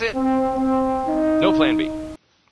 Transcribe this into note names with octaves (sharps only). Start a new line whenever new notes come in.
C4
C4
D#4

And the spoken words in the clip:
it. No plan B.